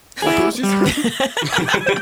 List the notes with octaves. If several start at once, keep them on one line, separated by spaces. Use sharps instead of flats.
E4 G#4
G3